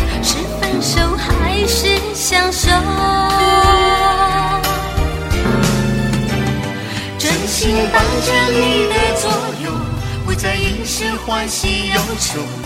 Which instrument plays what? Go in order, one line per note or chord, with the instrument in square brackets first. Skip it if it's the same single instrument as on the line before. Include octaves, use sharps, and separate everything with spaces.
[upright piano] D#1
D6
D#5
C#3
D6
G#5
A#2
G3
A#4
[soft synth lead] F#4 [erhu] F5 [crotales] A6 C7 G7
[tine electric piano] C3 F#3 G#3 A#3
[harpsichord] E3 A3 C4 F4
D#4
B2
E3 B3 G4 A#4 C#5 A5
A#3 G#4 B4 C#6
C3 A#3 C4
[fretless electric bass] F#1 A#2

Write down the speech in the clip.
是分手还是相守。心伴着你的左右，不再一诗欢喜忧愁，